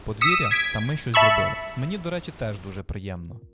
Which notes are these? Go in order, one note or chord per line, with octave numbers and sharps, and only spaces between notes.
D#6 E6 B6 C#7
G#6 B6 D7
E5 A5 B5 C#6 E6